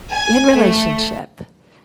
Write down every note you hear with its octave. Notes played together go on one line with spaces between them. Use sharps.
G#5
A3